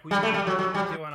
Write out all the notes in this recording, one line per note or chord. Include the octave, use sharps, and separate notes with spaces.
G3
A3
G3
F#3
F#3
G3